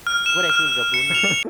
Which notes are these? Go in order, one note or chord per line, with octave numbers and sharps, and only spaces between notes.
F6
E7
F6
C#7
F7